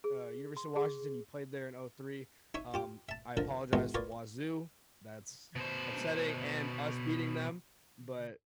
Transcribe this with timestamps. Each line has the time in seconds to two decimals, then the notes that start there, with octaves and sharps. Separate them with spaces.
0.04 G#4
0.57 C6
0.76 G#4
2.54 D#4 C#5 E5
2.74 F4 G4 D6
3.09 E5 A5
3.37 D3 F3 A#4 D#5 A#5
3.73 B2 D#3 E3 G#3 B3 F4
3.94 F4 A#4 B4 C#5 D5 F5
5.56 B2 C5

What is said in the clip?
uh, University of Washington. You played there in 03. Um, I apologize for Wazoo. That's upsetting and us beating them. But